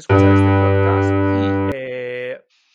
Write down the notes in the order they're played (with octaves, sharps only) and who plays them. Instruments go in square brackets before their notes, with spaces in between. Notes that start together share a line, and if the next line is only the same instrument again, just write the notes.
[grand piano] G2